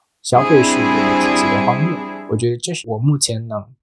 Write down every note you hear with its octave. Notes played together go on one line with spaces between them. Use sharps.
G3 C4 D4 E4 G#4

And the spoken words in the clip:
消费世界的体系的荒谬。我觉得这是我目前能。